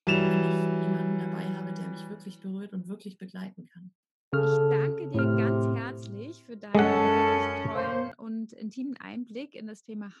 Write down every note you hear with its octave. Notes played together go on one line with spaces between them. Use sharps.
E3 F#3 G3 E7 F7
C#3 A4 F6
A2 C3 F6
F#2 G#3 C#4 A4 F#5
A#3 C5